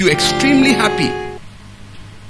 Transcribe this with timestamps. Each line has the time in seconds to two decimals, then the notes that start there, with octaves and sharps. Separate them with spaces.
0.10 D2 D3 F3 F4 G4
0.62 F#4 G#4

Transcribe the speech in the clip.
you extremely happy.